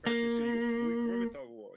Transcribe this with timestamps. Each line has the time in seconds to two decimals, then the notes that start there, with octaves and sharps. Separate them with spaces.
0.06 A#3